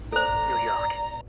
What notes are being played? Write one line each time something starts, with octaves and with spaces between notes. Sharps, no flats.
A4 C5 D5 A#5